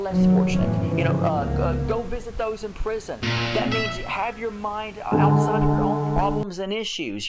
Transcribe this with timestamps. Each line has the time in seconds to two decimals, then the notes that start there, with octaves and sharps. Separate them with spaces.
0.11 D#2 F#3 G3
0.52 G1 F#2 A2 E3 F3 C#4
0.87 G#2 C#3 E3 F3
1.38 C#2 A#3 B3
3.23 A#2
3.72 E5
5.12 D3 G#3